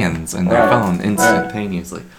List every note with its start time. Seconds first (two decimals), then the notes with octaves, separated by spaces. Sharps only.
0.54 D4 F#4 A4 C#5 F#5
1.18 E4 B4 F#5